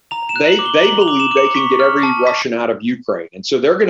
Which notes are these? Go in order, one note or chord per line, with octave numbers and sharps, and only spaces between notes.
A#5 F7
E7
F#6
F#7
D6
G7
A#5 F#7
F7
D6
E7
D6
C#7
C#6 B6
F6
A5
A5 B6